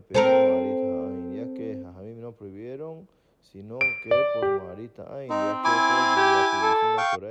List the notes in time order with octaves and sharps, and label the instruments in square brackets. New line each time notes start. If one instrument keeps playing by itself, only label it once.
[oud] C4 A4 A#4
[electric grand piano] D7
D5
G4
[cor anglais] C4 [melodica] D#4
[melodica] E4 G#5 D6
[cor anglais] G4
A4
[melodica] F5 G5 C#6